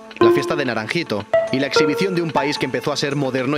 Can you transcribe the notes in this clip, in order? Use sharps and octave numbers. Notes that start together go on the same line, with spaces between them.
F4
E5
A#4
A5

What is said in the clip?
la fiesta de Naranjito y la exhibición de un país que empezó a ser moderno